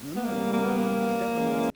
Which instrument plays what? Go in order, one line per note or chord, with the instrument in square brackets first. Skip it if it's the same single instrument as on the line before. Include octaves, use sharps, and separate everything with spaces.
[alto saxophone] B3
[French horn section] F#2 C#3 E3 G3 [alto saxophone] A#3
[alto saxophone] A#3
B3
A#3
[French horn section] E3 G#3 C#4